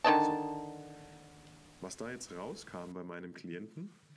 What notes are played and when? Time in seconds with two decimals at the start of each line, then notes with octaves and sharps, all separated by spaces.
0.04 D3 D#3 D#5 A5